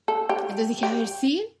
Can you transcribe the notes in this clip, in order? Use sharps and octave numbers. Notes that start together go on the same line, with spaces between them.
A4
G4
G4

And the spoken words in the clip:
Entonces dije, a ver, sí,